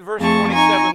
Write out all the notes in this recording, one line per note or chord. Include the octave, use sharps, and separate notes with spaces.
F2 A3 G#4 A5 C#6
D#4 G#5 A#5 C#6